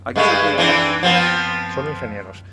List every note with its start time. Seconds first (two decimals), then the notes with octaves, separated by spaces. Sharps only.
0.16 G2 G#3 A3
0.58 E3 C4 D4
1.03 F3 B3 C4